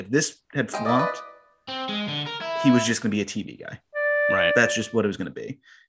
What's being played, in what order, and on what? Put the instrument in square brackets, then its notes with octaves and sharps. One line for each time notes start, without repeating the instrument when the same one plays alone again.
[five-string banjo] G#3 G5
[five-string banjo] A#3 E4 [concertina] D5 D#5
[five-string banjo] B4
[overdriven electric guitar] C4
G#3
D3
A#4
E4
[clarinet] D5